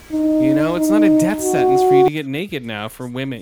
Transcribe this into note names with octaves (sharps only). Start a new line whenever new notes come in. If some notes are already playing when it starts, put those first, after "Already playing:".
D#4
D#4
F#4